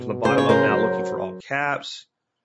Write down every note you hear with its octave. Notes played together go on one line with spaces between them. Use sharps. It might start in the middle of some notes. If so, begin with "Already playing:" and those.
Already playing: B2
C#3 C5
C#5
A#4 C5
F#3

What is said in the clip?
from the bottom up now, looking for all caps.